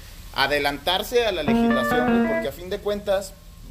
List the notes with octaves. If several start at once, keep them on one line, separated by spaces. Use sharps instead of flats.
A#3
D5
B3
A#3
E4